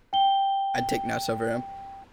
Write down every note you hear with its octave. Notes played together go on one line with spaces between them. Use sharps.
G5 G7